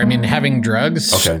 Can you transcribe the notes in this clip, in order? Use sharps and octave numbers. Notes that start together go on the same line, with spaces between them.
G#3 A#3